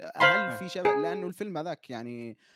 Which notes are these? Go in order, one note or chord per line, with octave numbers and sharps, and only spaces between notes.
C5 F5 B5 C6
G#4